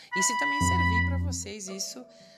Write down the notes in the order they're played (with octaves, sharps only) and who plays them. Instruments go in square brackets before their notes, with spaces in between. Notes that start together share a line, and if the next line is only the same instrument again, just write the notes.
[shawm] B5
[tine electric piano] F2